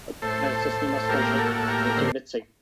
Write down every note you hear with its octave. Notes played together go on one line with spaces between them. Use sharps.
A2 A4 C5
A2
A#3 G4 A#4
F#4 A4
A2
G4 A#4
D3 C5